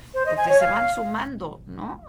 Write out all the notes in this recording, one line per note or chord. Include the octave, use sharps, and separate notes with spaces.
C5
D#5
G#5
C#5
F5